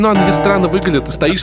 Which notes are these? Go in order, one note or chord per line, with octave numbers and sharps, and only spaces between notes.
D#3 D4 E4 F#5 G5 A#5